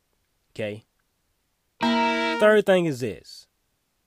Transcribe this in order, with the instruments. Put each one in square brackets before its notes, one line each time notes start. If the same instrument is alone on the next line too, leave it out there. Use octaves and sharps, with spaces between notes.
[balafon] A#3 [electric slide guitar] E4 [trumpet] A#4 [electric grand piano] A#5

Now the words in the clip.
Okay. Third thing is this